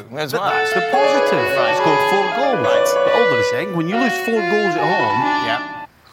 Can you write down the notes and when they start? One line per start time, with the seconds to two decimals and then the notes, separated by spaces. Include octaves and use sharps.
0.50 A4 F#5
0.72 F5
0.93 G#4 C#5
1.04 D5
1.14 B4
1.25 B4
1.36 F#4
1.46 C#5
1.57 D5
1.68 A5
1.78 G#4 B5
1.89 B5
1.99 A5
2.21 G#5
2.32 F5
2.43 D5
2.53 B4
2.64 C#5
2.74 D5
2.86 B4
2.96 C#5
3.07 B4 D5
3.92 F#4 F5
4.35 F4
4.78 F#4 G#5
4.89 A5
5.00 B5
5.10 A5
5.20 D4 G#5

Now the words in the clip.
Nkunku as but well. that's the positive. Right. They scored four goals. Right. But all they're saying, when you lose four goals at home, Yeah.